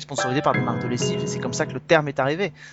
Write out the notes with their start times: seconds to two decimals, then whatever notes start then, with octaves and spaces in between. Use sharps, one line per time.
0.18 D5 G5 E6 G6 G#6
0.54 F1 G#2 B3 G#6 C7
1.00 F1 F#2 G#3 F7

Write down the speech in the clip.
sponsorisés par des marques de lessive et c'est comme ça que le terme est arrivé.